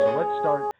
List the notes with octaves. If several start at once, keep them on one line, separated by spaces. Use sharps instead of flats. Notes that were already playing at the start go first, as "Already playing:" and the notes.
Already playing: G#4 C#5